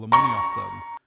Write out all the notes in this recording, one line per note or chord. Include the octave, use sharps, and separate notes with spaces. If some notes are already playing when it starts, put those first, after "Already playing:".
A#5 C#6